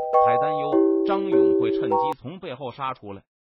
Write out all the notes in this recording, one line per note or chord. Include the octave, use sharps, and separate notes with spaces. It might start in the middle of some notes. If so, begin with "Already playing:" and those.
Already playing: B4 D#5 G5
B4 D#5 G5 C#6
E4 G4 C#5
E4 G4 C#5
B4 G5 A#5 C#6